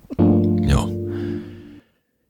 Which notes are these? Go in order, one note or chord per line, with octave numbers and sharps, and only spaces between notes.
G2 F3 A3 A#3 D4 F4